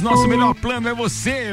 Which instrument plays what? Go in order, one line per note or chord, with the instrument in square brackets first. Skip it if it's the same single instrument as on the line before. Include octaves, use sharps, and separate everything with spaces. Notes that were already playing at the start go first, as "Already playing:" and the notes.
[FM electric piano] B2 B3 B5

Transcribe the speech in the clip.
Nosso melhor plano é você.